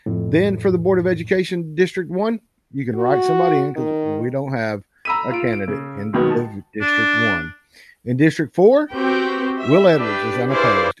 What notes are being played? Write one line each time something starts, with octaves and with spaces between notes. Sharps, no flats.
F2 A2
F#4
D#3
A#5 B5 E6 B6 D#7
F4 D7
D7
C#3
C#2 F#2 B2 D#3 G#3 B3
A5
D4
C4 F#4 G4 B4 G5
E5
D4 G4 B4
E4 G#4 B4 C5 D5 F5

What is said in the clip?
Then for the Board of Education District 1, you can write somebody in because we don't have a candidate in District 1. In District 4, Will Edwards is unopposed.